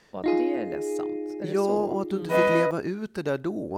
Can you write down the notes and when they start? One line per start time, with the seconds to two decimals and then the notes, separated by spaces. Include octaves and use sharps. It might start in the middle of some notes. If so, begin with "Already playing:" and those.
0.24 D#4 F4 G#4
2.31 B4 D#5